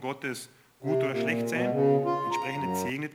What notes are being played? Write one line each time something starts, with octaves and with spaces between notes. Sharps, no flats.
C3
A#2
B2
C#3
F4
A#5
F#2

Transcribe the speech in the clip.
Gottes gut oder schlecht sein. Entsprechend segnet